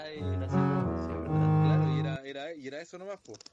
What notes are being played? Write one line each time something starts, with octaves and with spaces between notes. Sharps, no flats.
F#2
C#3 F#3
E2
G#2 D#3